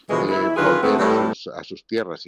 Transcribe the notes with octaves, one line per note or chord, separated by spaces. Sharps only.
B2 D3 E3 F3 G#3
E4
D3 D#3 F#3 F4 G#4 B4
A3 B3 C4
A2 G3